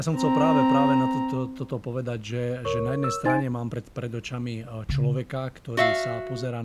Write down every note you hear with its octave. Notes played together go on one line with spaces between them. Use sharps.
C4 A#5
C#2 A#4 C#5 C#6
E6
D#4 C5 G#5 A6 D7
C#3
F#4 E5 F5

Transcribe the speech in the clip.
ja som chcel práve, práve na toto, to, toto povedať, že, že na jednej strane mám pred, pred očami e, človeka, ktorý sa pozerá